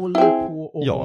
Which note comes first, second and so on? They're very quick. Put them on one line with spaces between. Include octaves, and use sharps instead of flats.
E4 C4 G#4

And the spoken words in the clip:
håller på och Ja.